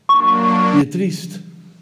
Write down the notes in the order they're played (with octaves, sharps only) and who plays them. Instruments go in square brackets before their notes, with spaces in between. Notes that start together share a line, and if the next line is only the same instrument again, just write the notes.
[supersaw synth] F#3 A#3 D4 [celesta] C#6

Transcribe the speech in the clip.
E trist